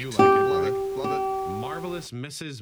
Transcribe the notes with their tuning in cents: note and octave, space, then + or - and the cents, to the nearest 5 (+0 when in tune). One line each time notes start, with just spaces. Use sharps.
G4 -10
G4 -30